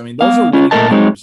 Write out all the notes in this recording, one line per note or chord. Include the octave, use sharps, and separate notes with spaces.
B3 F5
C#4 F4
A#2 A3 C4 A#4 D#5 A5
F#3 G#3 C4 D#4